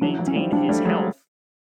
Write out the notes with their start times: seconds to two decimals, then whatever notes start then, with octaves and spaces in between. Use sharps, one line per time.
0.01 E3 F#3 D4
0.19 E3 F#3
0.28 C#4
0.36 F3 G3
0.52 F3 G3 D4
0.69 G3 A3
0.85 F#3 G#3